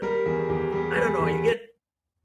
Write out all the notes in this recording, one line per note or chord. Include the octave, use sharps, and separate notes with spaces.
G3 A#4
E2 G#4
E2 G4
G3 G#4
G3 G#4
E2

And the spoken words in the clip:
And I don't know. You get.